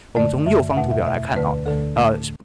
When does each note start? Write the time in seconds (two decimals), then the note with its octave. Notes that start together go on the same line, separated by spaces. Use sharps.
0.17 F#2 D3 A3 D5
0.46 F#2 D3 A3 E5
0.70 E5
0.76 E2 B2 A3 F#5
0.91 E5
1.06 E2 B2 A3 E5
1.36 D2 D3 A3 B4
1.66 D2 D3 A3 A4
1.96 A2 A3